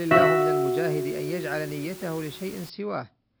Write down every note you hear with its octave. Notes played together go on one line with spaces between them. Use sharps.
F#4 E5